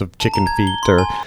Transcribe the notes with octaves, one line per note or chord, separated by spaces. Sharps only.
A5
A#5
G#6
G7
C6
G#5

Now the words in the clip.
of chicken feet, or